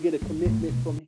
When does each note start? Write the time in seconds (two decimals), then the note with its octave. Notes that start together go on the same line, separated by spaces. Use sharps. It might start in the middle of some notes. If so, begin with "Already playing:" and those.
0.22 G2
0.45 A2
0.69 B2